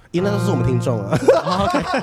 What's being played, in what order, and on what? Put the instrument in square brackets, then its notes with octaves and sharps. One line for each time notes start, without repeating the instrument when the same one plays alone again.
[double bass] A#2 F3